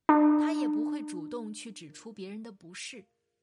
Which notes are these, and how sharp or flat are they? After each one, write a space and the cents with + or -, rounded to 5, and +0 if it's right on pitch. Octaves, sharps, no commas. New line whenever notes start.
D4 +40